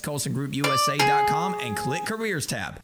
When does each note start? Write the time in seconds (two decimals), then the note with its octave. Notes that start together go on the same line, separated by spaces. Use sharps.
0.64 D5
0.99 G#4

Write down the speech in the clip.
colsongroupusa.com and click careers tab.